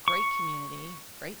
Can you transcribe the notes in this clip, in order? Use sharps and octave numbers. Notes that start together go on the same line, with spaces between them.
C#6